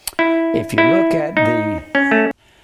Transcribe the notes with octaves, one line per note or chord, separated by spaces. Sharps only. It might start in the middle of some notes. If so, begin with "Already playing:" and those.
E4
E4
D#4
C#4
A3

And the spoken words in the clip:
If you look at the